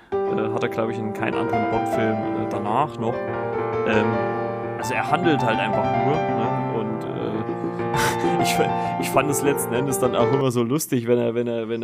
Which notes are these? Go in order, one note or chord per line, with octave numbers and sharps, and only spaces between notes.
G3 G4
A2
A2
A2
G3
G3
G3
A2
A2 A#4
A2
F5
A2
G5
A2
G3 E5
G3
A2
G3
A#2
A#2
A#2
G3
C5
G3 D5
A#2
A#4
A#2
A4
A#2
A#2 A4
A#2 A#4
A#2
D5
G3
G3
A#2
A#2
A#2 A5
C3 G5
G3 F5
C3 G5
G3 A5
C3 G5
G3 E5
C3 G5
F5
G3
G3 G5
C3
C3 A5
C3
C3
E3
C3
E3
A#2
F3
F3
A#2
A#2 A5
A#2 A5
F3 G5
F3 F5
A#2 G5
A#2 A5
A#2 F5
F3 F5
F3 G4
A#2 A4
F3 A#4
A#2
G3 A#4
G3 G4
G3 G4
A#2 A4